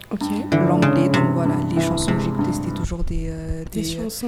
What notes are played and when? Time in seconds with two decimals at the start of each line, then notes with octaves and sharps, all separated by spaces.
0.21 G2
0.52 D3 E3
0.82 C#3 G#3
1.14 G2 C3
1.45 G2
1.77 E3
2.07 C3 G#3
2.39 G2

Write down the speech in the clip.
Ok. L'anglais, donc voilà, les chansons que j'écoutais, c'était toujours des, euh, Des, des, euh, chansons